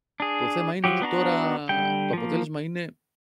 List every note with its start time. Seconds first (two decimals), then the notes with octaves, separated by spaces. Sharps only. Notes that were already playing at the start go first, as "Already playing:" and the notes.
0.20 D4 G#4
0.84 F3 F#3 G4
1.02 B3 D4 F#4 A#5
1.69 D3 G3 G5
2.13 F3 A#3